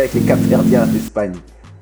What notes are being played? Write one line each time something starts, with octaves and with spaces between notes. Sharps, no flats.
F2 A2 D#3 A3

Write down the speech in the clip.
avec les capverdiens d'Espagne.